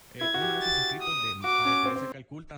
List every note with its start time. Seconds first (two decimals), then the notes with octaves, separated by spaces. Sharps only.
0.20 E4 G#6
0.34 F#4
0.41 G4
0.62 A6
1.03 D#6
1.43 F#4 D6
1.65 C#4
1.86 C4
1.96 C4